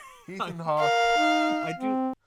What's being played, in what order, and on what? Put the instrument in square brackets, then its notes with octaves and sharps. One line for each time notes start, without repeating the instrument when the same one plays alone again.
[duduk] A#4 [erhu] F5
[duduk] D#4
C4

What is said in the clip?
Ethan Hawke. I do.